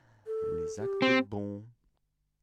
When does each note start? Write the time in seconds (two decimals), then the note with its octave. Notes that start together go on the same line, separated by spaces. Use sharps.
0.27 A4
0.80 G4
1.02 C4